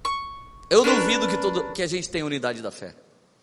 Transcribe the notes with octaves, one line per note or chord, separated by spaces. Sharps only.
C#6
C#4 D4 A#4 B4